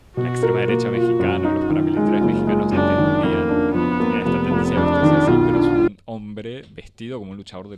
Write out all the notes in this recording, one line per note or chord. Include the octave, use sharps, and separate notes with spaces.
B2 F#4
A#4
A#3 F#4
F4
F#2
D#4
D#3 F4
G#3
F#1
G#3
F#2 D4
D#3
F2 A#3
D4
F3 B3
A#3
F1 B3
F1
F2 D4
D#3
B1 F4
D4